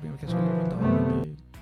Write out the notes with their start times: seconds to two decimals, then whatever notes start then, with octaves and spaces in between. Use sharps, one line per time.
0.25 B2 E3 F3
0.78 F#2 C3 G3 A3 B3